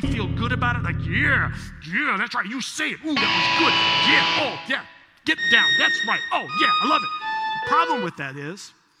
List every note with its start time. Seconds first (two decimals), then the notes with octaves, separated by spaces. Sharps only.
0.03 D#1 F2 F3 C#4
3.17 C#4 E4
5.40 A#6
6.51 D#6
7.22 A5
7.65 B4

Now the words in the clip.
feel good about it, like, yeah, yeah, that's right, you say it. Ooh, that was good. Yeah, oh, yeah, get down. That's right. Oh, yeah, I love it. The problem with that is,